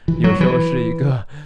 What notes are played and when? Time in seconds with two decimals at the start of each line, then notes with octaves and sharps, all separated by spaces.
0.08 E3
0.24 F#3
0.41 E3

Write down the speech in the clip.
有时候是一个